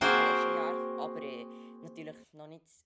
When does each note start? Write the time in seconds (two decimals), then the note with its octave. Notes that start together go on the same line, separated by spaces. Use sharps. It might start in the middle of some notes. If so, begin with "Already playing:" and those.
0.01 A#3 C4 F#4 G#4 A#4 C5